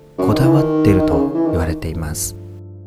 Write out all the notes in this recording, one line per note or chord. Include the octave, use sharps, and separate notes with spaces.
F#2
D#3
E3
D#3
D#3
C#3
E3
D#3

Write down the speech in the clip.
こだわっていると言われています。